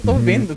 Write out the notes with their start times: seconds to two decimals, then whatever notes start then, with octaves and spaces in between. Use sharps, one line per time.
0.04 G#2
0.10 F2
0.16 A#2